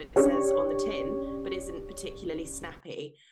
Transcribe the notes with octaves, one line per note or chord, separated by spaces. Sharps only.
C#4 D4 G4 C#5